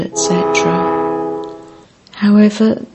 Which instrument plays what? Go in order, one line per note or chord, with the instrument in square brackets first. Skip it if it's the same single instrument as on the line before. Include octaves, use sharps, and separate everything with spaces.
[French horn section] C3 E3 G#4